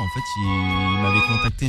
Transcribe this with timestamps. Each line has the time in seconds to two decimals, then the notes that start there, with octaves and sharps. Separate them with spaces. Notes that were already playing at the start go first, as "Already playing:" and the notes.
Already playing: B5
0.44 B3 G#4 C#6
1.04 D#6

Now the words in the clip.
En fait, il, il m'avait contacté.